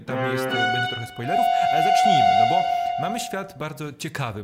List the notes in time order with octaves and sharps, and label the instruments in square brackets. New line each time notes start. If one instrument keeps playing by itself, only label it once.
[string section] C3
F#5
[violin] F5 F#5